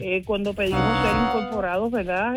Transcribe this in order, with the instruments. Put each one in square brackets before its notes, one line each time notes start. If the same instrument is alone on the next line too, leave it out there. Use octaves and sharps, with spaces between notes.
[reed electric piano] C2 D4 D#4 [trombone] F#3 [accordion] B3 [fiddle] F5 F#5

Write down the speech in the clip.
eh, cuando pedimos ser incorporados, ¿verdad?